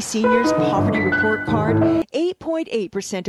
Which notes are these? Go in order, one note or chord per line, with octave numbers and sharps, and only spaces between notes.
B4
D#4
D3
G1
B6
F#6
D#2
A2
E4